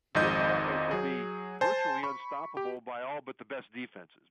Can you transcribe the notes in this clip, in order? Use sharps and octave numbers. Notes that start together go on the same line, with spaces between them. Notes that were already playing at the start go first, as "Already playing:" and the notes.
G#1 F2 G#2 D#5 G6
F#3 G#4
C5 G#5 A5
B5 C#6
G4